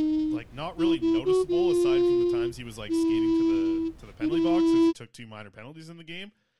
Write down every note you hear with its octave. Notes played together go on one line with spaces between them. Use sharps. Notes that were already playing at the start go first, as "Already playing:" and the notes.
Already playing: D#4
E4
E4
F#4
F4
E4
D#4
F4
E4